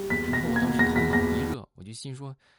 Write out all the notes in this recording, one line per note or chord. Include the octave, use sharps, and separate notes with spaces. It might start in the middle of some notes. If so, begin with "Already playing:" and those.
Already playing: G3
E2 B6
B2
A#6
A#3
G#6
B2
E2 A#6
E2 B6
E2 A#6